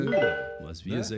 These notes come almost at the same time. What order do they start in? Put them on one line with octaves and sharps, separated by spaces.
G#4 D5 G5 A#4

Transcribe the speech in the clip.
loucura, Umas vias né?